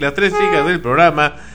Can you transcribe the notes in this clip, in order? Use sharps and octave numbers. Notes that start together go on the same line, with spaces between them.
G#4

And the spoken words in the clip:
las tres chicas del programa